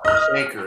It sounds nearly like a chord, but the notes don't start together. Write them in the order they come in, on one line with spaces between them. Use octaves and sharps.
D#5 F6 D#6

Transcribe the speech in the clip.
Anker.